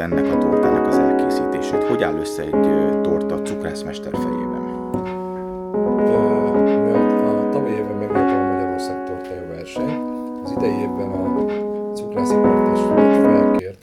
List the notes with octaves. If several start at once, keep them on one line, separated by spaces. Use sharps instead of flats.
G#3 C#4
B3 D#4
D#4 G#4
F#4
D#4 G#4
C#4 F#4
D#4 G#4
G#3 C#4
F#3 B3
F#3
G#3
B3
G#3
F#3 B3
G#3 C#4
B3 D#4
G#4
C#4 F#4
B3 D#4
C#4
F#3 B3
C#4
B3
G#3
B3
G#3
F#3 B3
D#4
G#3 C#4
C#4
B3 D#4